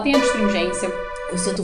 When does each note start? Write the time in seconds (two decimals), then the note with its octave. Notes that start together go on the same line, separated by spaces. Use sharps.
0.14 B4 D5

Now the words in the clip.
tem a astringência. Eu sinto